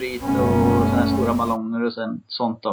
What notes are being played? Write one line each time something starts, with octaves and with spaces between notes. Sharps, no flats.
F#1 B2 G3 A3 B3 C#4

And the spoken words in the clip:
dit och sådana här stora ballonger och sen, sånt då.